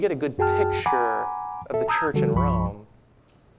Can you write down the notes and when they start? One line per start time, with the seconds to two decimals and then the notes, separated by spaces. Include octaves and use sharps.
0.38 F#2 F#4 G#4 G5 A5 F6
0.86 F#5 G#5 A#5 B5 D6
1.74 A4 E5
1.88 A5 A#5 D#6 E6 G6 G#6
2.14 D3 F3 G3 F#4 A4
2.34 C2 G2 F3 B5 C#6